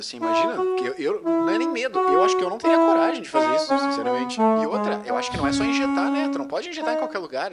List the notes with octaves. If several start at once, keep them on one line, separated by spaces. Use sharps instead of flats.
E4
F#4
E4
F#4
E4
D#4
C#4
B3
A3
G#3
B3
C#4
D#4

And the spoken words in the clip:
assim, imagina. Que eu, eu- não é nem medo, eu acho que eu não teria coragem de fazer isso, sinceramente. E outra, eu acho que não é só injetar, né? Tu não pode injetar em qualquer lugar.